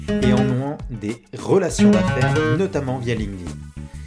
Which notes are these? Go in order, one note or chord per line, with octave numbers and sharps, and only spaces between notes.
G#3
G#3
G#3
G#3
F#3
C#3
C#3
D#3